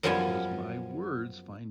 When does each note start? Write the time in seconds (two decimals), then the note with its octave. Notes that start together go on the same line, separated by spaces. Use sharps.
0.03 F#2 F3 G3 B3 F4 G#5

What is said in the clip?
because my words find